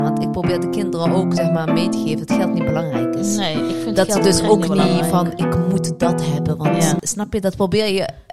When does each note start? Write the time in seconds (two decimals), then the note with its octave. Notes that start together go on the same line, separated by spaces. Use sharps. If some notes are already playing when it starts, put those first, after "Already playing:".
Already playing: D3 A3 E4 F5
0.44 F2 C3 F3
1.06 F2 C3 F3
1.37 E5
1.68 B2 A3 C4 E4 D5
2.30 B2 A3 C4 E4 D5
2.61 C5
2.92 B2 B3 E4
3.55 B2 B3 E4
4.16 F2 E3 B3 E4 A4
4.78 F2 E3 B3 E4 F4
5.41 E2 B2 B3
6.02 E2 B2 B3
6.65 F2 E3 G3 D4 F4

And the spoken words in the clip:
Want ik probeer de kinderen ook zeg maar, mee te geven dat geld niet belangrijk is. Nee, ik vind dat geld ze dus ook niet belangrijk. van, ik moet dat hebben. Want Ja. snap je, dat probeer je,